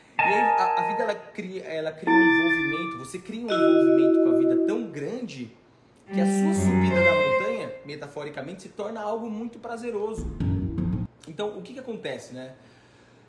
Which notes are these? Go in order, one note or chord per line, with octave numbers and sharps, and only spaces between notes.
A#4 D#5 G#5 A5
E4 D6 A6
E4 F#4 D#5
G3
F#2
C5
F4
F#2
E4
F3
G#2